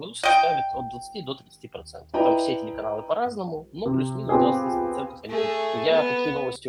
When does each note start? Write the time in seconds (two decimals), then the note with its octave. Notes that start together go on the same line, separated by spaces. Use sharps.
0.23 D#5 G5
2.14 D4 E4 B4 D#5 G5 A#5
3.85 C3
4.29 B3 C4 F4 G4 G#4
5.29 A3 G#4
5.91 B3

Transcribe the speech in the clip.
году составит от 20 до 30 процентов. Там все телеканалы по-разному, но плюс-минус 20-30 процентов они подают. Я такие новости